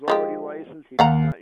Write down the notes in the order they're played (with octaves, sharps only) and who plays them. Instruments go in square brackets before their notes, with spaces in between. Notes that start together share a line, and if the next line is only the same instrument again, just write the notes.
[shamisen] F3 G#3 G4
[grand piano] D#2 [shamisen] F5 F#5 A#5